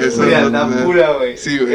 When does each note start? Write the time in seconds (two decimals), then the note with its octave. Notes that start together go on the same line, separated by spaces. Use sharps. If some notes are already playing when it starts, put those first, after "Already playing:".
Already playing: A#3
0.12 A#2
0.36 A#2
0.59 A#2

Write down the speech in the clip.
Eso Frialdad no- pura, güey. Sí, güey.